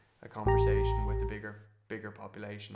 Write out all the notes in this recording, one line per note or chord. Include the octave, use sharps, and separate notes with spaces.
A1 G4 A#5